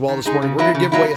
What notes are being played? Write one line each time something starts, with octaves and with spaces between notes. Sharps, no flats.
D#3
G#3 D#4 G#4
C#3
F#3 A#3 E4
C#3
F#3 A#3 E4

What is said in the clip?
well this morning. We're going to give away a